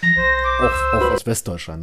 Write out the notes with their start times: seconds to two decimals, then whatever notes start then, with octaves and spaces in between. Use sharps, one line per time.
0.03 F3 A#6
0.17 B1 C5
0.44 D6
0.62 E6
0.74 C#2
1.01 F#4 B4 B5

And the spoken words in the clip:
auch, auch aus Westdeutschland.